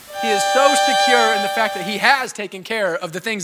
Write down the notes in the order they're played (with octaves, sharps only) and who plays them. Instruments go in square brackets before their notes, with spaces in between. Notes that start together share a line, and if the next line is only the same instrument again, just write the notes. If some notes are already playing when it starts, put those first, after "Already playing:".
[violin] D5 G5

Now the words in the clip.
He is so secure in the fact that He has taken care of the things